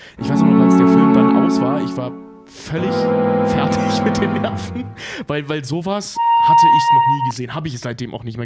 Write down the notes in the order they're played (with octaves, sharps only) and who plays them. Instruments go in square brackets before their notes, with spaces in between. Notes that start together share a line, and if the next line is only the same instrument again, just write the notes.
[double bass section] F#3 A3 C#4
[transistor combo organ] G#2 E3 A#3 [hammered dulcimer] B2 C4
[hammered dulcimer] C#5 G5
[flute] A#5